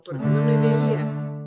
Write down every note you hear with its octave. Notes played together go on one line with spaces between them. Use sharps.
D3 A3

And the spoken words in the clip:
porque no me veías.